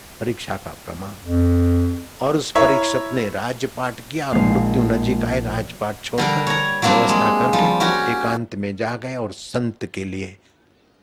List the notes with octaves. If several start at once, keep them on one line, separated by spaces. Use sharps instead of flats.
F2
E4 A#4 C#5 E5
A#1 G#3 A#3 D#4 F5
D3 G3 A#4
C#5 A#5
F#3 G3 A#3 C4 D4 F#4
G#3
F3 G3
C#4 F#4 G4